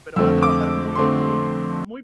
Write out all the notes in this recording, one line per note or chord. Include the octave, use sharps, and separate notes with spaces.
F2 D3 A3 C4 E6
D6
D3 A3 C4 C6